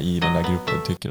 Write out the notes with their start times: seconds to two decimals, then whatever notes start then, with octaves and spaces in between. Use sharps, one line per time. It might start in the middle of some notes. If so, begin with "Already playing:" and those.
0.22 F#3 D#5
0.44 B3
0.67 A3 E5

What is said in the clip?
i den där gruppen tycker